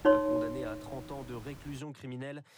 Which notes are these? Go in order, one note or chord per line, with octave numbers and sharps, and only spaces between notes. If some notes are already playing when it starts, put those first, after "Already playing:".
D#4 C#5 C6